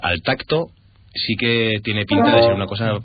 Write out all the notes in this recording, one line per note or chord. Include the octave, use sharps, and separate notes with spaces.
D4
A#3
D4
A#2